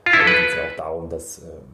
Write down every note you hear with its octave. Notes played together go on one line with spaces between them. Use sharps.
F4
E4
A4
B4